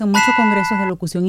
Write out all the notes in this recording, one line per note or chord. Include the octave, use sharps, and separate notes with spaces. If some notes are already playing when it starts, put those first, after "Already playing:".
A5 B5 F#6 B6 C7 E7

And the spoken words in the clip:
en muchos congresos de locución